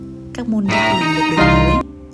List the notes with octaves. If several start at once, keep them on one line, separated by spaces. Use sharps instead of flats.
A2 E5 A#5
D#4
C2 E3 G3 D#4 F4 F5 C6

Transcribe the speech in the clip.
các môn đạo lần lượt đổi mới.